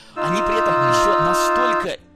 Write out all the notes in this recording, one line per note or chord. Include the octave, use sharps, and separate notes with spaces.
D#4 F4 E6